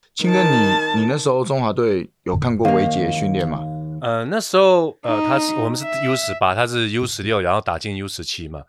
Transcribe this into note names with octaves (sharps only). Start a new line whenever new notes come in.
D#3 A5
D#2 A#3 F5
D#4
E5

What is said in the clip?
青哥，你你那时候中华队有看过维杰训练吗？呃，那时候呃，他是我们是 U 十八，他是 U 十六，然后打进 U 十七嘛。